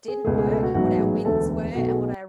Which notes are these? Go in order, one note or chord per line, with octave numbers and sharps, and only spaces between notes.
G#4
C#2 B2 A3 G#4
G#4
A4
F#4
A1 G#2 F#3 B3 F#4
G#4
E1 D2 D3 A3 A4
B1 B2 A3 F#4
A4
G#4